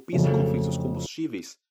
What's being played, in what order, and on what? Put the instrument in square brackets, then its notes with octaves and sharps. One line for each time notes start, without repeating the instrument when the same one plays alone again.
[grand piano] F2 C#3 F#3 A3 C#4